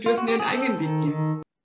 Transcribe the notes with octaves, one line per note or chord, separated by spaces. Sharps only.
F4
F#4
G4
G#4
C4 A4
D#3
D#3